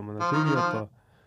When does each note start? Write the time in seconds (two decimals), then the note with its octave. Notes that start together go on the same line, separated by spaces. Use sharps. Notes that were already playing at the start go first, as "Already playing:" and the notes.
0.20 F3
0.32 D#3
0.44 D#3
0.55 F3